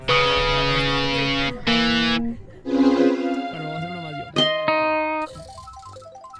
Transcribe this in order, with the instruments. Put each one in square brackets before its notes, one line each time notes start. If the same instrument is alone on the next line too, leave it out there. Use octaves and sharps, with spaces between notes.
[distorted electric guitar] C#3 [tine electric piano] B4 D#6
[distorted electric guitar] E3 [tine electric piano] A#3
[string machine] C4 C#4 F4 G#4 B4 C5
F5
[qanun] D#5 C6
[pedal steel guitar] D#4